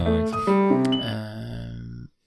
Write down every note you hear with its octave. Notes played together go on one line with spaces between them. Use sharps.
A3
D#6
G3
C3
F#7